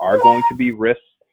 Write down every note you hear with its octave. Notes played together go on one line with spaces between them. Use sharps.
C5
B4
A#5